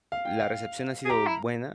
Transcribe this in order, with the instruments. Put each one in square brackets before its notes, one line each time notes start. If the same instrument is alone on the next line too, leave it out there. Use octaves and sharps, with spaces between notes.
[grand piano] F5
G5
F5
[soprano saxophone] G#4
[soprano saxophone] G4 [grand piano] A#5
[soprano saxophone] E4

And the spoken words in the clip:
la recepción ha sido buena.